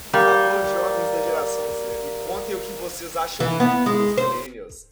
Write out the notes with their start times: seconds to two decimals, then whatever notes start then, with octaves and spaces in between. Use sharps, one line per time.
0.13 G3 A#3
3.40 E3
3.60 B3
3.86 G#3
4.18 C5